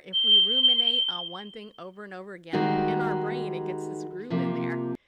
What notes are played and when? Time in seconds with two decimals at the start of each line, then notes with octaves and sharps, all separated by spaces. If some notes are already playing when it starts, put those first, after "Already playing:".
0.14 G7
2.53 D#3 G3 G#3 D#4 F#4 A#4
4.30 C3 F3 A#3